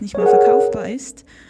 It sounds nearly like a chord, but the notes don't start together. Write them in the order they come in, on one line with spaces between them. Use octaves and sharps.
C#5 G#4 A#4 F#5